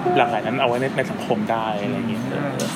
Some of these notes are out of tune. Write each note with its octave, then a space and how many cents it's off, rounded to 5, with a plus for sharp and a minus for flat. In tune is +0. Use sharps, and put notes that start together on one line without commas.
F4 +45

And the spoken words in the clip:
หลากหลายนั้นเอาไว้ในในสังคมได้อะไรอย่างเงี้ย